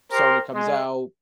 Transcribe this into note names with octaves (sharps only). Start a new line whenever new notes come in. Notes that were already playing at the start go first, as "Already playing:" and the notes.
G4 A#4 C5 C6
G#3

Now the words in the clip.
Sonya comes out.